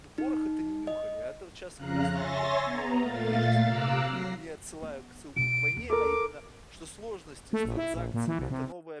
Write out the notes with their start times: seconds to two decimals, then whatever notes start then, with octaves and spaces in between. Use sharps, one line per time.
0.18 D#4
0.87 D#5
1.77 F2 C#3 F5 A#5 F#6
2.09 C#5 E5 G#5 C6 A6 A#6
2.65 B3 A#5
3.00 A#2 A3 F5 A6
3.64 C3 F5 A#5 D6 E6 F#6
4.03 F#3 A#6 C7
4.82 B3
5.36 B2 E4 D7
5.77 D#2 B3
5.90 A4 A#4 D6
7.53 A3
7.65 A#1
7.77 E4
7.94 A#1
8.14 A#2
8.27 E3
8.39 C2
8.51 C3